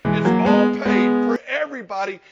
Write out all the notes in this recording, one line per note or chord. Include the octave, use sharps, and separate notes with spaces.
E3 G#3
F#3 A#3
G#3 B3
G#3 B3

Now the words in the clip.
It's all paid for everybody.